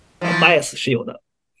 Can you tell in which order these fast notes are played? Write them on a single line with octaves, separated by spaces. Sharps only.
F3 E4 E3